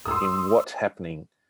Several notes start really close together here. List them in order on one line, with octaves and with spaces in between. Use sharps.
D#6 E6 C6